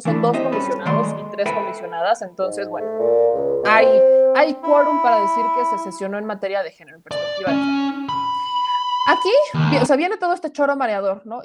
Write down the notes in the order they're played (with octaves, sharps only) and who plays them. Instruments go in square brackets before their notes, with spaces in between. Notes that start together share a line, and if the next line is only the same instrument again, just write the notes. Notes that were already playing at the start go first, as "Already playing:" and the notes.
[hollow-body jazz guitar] E3 A3 D4 E4
C4 G4 D#5 E5
G2 C#4 A4 B4
D#3 F#3 A3 D5 C6
G#3
A4 B4 E5 G5 G#5 B5
[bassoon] G#2
A3
A#2
C#2
B2
C4
[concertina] E4
[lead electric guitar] D5
C#4
B5
D#2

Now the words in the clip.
Son dos comisionados y tres comisionadas, entonces, bueno, hay, hay quórum para decir que se sesionó en materia de género, en perspectiva de género. Aquí, o sea, viene todo este choro mareador, ¿no?